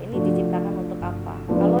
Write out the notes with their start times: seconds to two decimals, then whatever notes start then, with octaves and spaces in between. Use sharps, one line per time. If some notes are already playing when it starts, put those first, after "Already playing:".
0.12 F3 A3 D4 F#4
1.48 F3 G#3 B3 D4